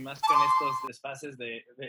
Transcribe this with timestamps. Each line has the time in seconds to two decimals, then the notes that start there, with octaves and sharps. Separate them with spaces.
0.23 A5
0.28 D6
0.34 C6